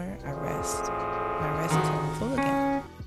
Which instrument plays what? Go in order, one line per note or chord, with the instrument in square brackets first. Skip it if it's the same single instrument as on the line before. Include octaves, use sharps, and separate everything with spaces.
[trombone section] F2 A2 G#4
[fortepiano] D#3 F#4
[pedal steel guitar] C#4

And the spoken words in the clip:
I rest. And I rest until I'm full again.